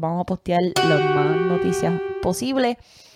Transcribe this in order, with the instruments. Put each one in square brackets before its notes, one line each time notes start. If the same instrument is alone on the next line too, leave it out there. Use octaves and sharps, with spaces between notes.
[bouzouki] F#4 [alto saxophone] G4